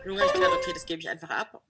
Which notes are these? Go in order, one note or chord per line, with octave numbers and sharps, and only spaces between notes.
C#5
D5
F#4
C#5
C5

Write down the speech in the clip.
Dann habe ich gedacht, okay, das gebe ich einfach ab.